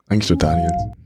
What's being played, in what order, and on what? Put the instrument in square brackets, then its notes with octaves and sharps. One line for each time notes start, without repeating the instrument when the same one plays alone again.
[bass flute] C#4
[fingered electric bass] D#2 A2 [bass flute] F5
[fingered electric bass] F3 F#3
B1 G#2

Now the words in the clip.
Eigentlich nur Daniels.